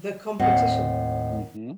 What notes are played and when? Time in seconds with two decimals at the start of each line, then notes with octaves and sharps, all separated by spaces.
0.39 D#2 A2 C4 D#5 F#5